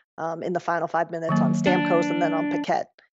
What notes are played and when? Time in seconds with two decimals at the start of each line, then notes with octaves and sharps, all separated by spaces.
1.29 D#3 F#3 A#3
1.67 D4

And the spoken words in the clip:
um, in the final five minutes on Stamkos and then on Paquette